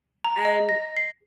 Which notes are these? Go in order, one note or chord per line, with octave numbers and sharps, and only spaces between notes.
A#5
D#5
A#6
C7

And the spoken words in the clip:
And